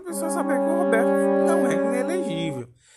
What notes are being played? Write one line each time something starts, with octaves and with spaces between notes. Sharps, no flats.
G3 C#4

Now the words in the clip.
a pessoa saber que o Roberto não é inelegível.